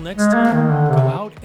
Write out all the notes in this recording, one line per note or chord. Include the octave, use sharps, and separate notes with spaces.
G#3
A#3
D#3
D3
C3